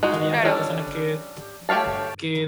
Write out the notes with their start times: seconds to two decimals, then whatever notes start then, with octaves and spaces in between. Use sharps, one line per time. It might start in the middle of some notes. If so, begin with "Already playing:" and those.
0.03 G#3 D#4 F#4
0.45 G3 C#4 D4 A4
1.69 A3 G4 C#5 F5 A5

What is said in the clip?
había Claro. otras personas que, que